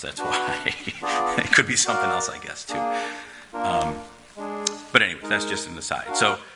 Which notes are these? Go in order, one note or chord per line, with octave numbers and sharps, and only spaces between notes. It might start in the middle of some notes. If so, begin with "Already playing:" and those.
D4 F#4 B4
B3 D4 F4 G#4 D5
F#4 A#4 D5 F5
A#3 D4 G#4
A#3 D4 F4 A#4
G#3 D4 G#4
G#3 D#4 A#4
D4 F#4 A#4 F5